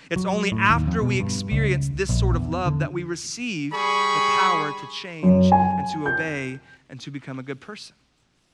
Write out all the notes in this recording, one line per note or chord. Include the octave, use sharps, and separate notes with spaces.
F#3
A2
D#2
F2
B2
G2
C#2
A#1
E2
D3
G3 G#4 B5 C#6
F#2
G#5
G6